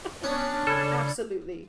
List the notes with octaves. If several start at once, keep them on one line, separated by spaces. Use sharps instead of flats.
B3 C#4 D4
C#3 A4 B5 G#6